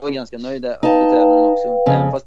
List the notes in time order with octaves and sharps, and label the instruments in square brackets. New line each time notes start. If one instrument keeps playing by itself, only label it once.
[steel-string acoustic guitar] D#4 A5 [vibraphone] B4 F5 G5
[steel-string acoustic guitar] F2 C#3